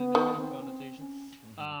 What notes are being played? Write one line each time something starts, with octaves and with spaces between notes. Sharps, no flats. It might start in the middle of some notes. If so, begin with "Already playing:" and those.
Already playing: B3
D#3
C4
C#4
C4
C#4